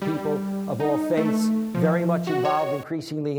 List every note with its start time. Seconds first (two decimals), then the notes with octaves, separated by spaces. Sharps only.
0.02 G3
0.80 D#4
1.17 A3
1.74 F3
2.27 F#4
2.45 C#5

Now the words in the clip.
people of all faiths, very much involved increasingly